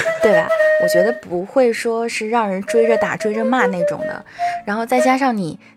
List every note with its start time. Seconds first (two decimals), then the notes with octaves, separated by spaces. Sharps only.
0.05 E5
0.20 E5
0.31 D#5
0.48 E5
0.57 D#5
2.67 D#5
2.75 D5
2.82 D#5
2.89 D5
2.94 D#5
3.20 E5
3.33 C#5
3.40 C5
3.59 B4
3.79 D5
3.99 D#5
4.38 F5
4.97 D#5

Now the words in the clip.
对吧？我觉得不会说是让人追着打、追着骂那种的，然后再加上你